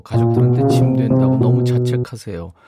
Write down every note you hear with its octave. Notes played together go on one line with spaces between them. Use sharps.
A#2
B2
C#3
B2
C3
C3
B2